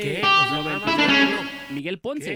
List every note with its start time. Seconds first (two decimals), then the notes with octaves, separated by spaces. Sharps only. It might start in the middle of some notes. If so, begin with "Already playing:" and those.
0.24 G4
0.87 E4
0.98 D4
1.08 C#4